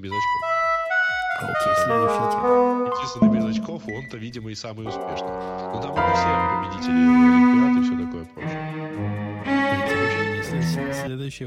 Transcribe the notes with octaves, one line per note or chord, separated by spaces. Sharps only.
B5
E5
F#5
F5
D#5
A#3
G#3
B3
C6
A3
B6
F#2 G4 C5 F#5
F2 A#3 C4 D#4 B4 F5 B5
B3
D#3
G#2
C#4
A4
E2
C#3